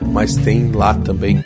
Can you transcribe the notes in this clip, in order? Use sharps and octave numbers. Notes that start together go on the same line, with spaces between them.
B1 A3 A#3 C#4
A1 C#3
D#2 F#3 A3
D3 G3